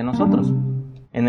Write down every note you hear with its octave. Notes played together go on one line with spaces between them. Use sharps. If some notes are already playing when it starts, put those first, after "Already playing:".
A#3
D4
G3
C4
C3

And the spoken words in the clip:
a nosotros. En